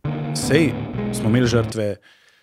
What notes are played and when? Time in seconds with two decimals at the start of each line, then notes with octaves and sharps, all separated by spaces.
0.05 D3 D#3 A#3
0.43 D#1 A2 D3 B3
0.94 B1 G#3
1.44 D#1 A2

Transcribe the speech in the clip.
sej smo imeli žrtve,